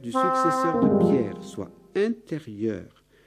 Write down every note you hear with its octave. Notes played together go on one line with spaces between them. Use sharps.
C4
A#3
G#3
G3
F3